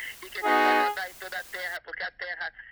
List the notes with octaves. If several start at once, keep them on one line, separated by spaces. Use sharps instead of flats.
B3 D#4 F#4 G#4